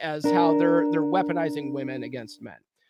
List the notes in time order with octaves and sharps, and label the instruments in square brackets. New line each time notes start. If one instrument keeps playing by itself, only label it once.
[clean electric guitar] D4 A#4